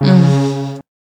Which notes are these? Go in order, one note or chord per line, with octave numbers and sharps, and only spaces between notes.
C#3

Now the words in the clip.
うん。っ